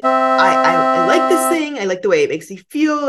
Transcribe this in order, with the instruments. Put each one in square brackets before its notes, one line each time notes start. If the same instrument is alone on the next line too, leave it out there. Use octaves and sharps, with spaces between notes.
[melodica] C4 E5